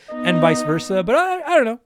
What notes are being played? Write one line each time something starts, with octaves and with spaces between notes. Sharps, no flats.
B3 D#4 D#5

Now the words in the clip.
and vice versa. But I, I don't know.